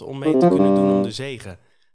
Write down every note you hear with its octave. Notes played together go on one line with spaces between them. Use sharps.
D#3
C3
F3
F#2
G2